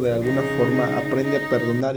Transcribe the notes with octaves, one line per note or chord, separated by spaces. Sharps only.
C#3 D#4
D#4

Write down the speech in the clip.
de alguna forma, aprende a perdonar